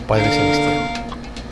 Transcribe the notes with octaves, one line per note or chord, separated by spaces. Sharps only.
D3 A#4 F5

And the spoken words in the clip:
Padre Celestial.